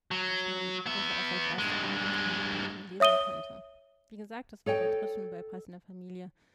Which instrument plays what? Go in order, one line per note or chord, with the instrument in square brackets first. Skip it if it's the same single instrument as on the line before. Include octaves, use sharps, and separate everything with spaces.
[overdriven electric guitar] F#3
B3 E5
G2 G#3
[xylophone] C#5 E5 D#6 D#7 G7
[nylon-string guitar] A4 C#5 D#5 G5